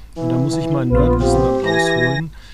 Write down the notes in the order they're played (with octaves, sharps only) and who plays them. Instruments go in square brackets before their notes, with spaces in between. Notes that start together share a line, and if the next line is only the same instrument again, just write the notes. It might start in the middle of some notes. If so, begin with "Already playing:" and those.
[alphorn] E3 [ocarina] E4
[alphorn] E3
[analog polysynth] A#1 B3 F4 [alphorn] B4
[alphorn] C4 [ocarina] G4
[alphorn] E3 [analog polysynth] G#5 A#6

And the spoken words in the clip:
und da muss ich mein Nerdwissen dann rausholen,